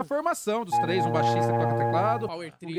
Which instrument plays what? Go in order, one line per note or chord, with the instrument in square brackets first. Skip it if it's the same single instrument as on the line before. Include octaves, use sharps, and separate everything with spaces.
[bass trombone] A#2 [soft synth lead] G#5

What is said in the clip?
a formação dos três, um baixista que toca teclado, Power um Trio.